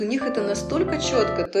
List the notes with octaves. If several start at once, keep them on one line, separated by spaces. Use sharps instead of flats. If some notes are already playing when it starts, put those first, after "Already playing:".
C4 D5
F3
D2
C3
C4 E5
F3
D5
E5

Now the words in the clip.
у них это настолько четко. То